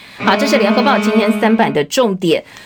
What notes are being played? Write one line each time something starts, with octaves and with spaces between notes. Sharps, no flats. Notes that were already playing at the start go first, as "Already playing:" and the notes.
G#3 A3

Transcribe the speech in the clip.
好，这是联合报今天三版的重点。